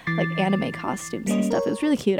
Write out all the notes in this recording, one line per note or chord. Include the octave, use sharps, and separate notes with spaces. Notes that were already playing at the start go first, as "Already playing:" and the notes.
E3 D6 A6 C7
G3 A#3 C#4 D#5
A#4 C#5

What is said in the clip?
like anime costumes and stuff. It was really cute